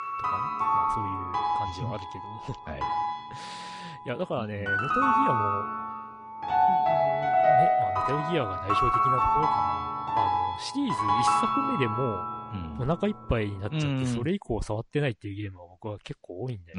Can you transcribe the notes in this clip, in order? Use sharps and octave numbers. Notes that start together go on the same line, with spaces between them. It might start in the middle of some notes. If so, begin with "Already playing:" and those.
Already playing: C#6 E6
B5 D#6
A5 C#6
G#5 B5
G#5 B5
F#6
E6
D#6
A5 C#6
G#5
F#5 A5
E5 G#5
F#5
E5
D#5 F#5
B5 D#6
C#6 E6
C#6 E6
A5 C#6
G#5 B5
A5
G#5 B5
B5
C#6
G#5 B5
C#6 E6